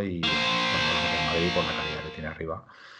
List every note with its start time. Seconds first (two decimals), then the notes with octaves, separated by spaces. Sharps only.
0.23 A#3 C5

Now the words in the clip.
Y bueno, cuando hablamos del Madrid, por la calidad que tiene arriba,